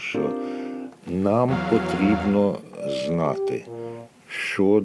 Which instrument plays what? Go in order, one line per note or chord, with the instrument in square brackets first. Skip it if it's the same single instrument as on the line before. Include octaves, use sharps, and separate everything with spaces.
[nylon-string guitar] C4 D4 D#4 F4 G4 A#4
[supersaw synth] E2 F#3 F5
[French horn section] D5
G4
A#2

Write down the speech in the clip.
що нам потрібно знати, що